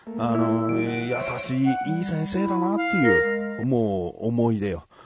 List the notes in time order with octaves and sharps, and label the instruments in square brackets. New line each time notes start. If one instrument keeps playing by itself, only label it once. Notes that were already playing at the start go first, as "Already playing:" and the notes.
[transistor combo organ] A3 A#3
[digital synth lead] E4
[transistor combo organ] D#3 F#3 G#3 [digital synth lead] D7
[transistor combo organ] F#5 [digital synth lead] D7
[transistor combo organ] C5 C#5 E5
[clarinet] F#5
G3
E4
F5
A#4
G#3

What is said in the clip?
あの、えー、優しい、いい先生だなっていう、もう思い出よ。